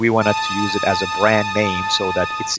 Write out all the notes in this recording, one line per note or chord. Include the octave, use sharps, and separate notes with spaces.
A5 D#6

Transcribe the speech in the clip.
we wanted to use it as a brand name so that it's